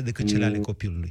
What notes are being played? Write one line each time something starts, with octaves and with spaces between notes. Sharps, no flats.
G#2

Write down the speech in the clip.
decât cele ale copilului.